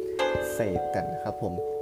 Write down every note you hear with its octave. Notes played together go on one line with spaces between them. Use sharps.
B3 D4 G#4 C5